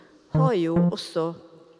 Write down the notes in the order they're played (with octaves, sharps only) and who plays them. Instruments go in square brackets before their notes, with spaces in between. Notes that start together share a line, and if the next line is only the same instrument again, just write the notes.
[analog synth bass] D#3
F3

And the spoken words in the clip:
har jo også